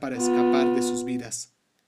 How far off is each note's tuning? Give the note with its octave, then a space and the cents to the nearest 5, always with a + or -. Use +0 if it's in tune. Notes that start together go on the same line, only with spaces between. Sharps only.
B3 +0 F4 +25